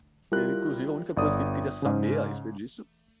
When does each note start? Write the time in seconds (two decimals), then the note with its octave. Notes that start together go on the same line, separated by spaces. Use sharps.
0.32 G3 E4 F4 A#4 F#6
1.17 G1 D5 D#6
1.82 G#2 C#3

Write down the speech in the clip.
ele, inclusive, a única coisa que ele queria saber a respeito disso,